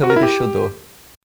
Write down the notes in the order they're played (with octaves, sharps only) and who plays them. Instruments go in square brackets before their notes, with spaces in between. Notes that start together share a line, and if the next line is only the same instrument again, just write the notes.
[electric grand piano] F#4
A#4
E4
G4